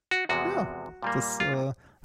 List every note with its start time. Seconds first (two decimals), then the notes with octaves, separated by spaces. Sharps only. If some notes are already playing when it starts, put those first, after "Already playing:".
0.11 F#4
0.29 E2 C3 F3 G#3 B3 F#4
1.02 A#2 G3 A#3
1.40 F4